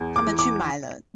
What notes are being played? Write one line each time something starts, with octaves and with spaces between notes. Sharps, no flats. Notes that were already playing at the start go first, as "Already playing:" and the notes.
Already playing: E2
D6
E3
D6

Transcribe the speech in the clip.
他们去买了，